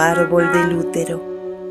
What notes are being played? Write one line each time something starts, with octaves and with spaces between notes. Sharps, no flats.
C#4
C#4
D#4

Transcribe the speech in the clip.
árbol del útero